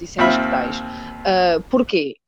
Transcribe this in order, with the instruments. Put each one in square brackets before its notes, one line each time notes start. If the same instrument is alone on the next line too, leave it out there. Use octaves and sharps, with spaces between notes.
[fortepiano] D#2 C4 F4 E5 B5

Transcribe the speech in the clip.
e cenas que tais. Uh, porquê?